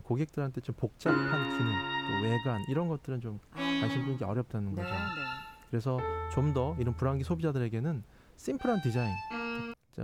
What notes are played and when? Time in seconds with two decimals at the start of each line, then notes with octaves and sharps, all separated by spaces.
1.06 C#3 F4 F#6
1.30 A#5
3.57 C#4
4.77 A5 E6 F6
5.98 E2 A4
8.60 G5
8.96 A5
9.31 A#3